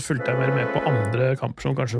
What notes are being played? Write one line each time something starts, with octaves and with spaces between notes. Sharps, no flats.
F3 G#3 A3 C#4 A4 B4